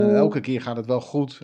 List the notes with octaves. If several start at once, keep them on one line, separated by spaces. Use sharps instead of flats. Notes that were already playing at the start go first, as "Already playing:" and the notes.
Already playing: G#3